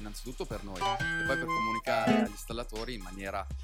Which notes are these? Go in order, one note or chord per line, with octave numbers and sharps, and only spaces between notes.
A#2 G4 B5
E3 G6
C6
A#2 E5
G#3 A3 B3 F#4 D#5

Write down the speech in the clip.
innanzitutto per noi e poi per comunicare agli installatori in maniera